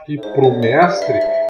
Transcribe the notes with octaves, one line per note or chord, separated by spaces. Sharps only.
A2
G#2 C5
D3 C#5
G#2 D5
G2 F5
G2 E5
G#2 E5